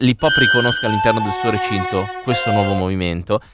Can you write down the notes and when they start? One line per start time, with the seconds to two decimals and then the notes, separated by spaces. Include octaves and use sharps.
0.22 F#6 G6
0.86 A5
1.24 F#4
2.28 C5 F5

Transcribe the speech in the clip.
l'hip hop riconosca all'interno del suo recinto questo nuovo movimento,